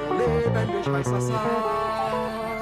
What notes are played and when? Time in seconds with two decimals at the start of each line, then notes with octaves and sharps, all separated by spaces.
0.11 F#4
0.27 D#2
0.46 A#1
0.69 F4
0.86 C#3
1.06 B2
1.45 A#3
1.65 G#4
1.99 G5
2.12 B4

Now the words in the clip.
lebendig heißt das Haar.